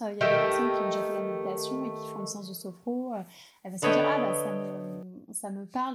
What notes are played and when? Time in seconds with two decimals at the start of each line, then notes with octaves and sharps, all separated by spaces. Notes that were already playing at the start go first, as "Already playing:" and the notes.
0.21 D#3 A3 G4 E5
3.82 D3 B3 C#5 D#5 E5 G5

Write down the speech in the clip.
Il y a des personnes qui ont déjà fait la méditation et qui font une séance de sophro. Euh, elle va se dire ah bah ça me ça me parle.